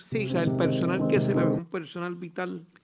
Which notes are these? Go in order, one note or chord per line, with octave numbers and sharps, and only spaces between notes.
C3
D#3 G#3 C4
C3
D#3 G#3 C4
C3
D#3 G#3 C4
C3
D#3 G#3 C4